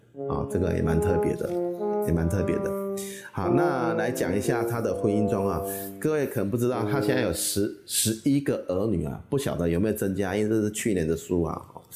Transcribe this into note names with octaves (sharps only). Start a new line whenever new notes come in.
C#3
G#3
G#3
F3
G#3
G3
F3
E3
C3
A#2
G2
G#2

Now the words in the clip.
啊，这个也蛮特别的，也蛮特别的。好，那来讲一下他的婚姻中啊，各位可能不知道，他现在有十十一个儿女啊，不晓得有没有增加，因为这是去年的书啊。